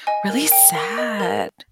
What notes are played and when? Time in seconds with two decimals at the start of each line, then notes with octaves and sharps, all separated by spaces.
0.07 D#5 G#5
0.30 A#4
0.52 G5
0.75 A#4
0.98 D#5
1.20 A#4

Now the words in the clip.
really sad.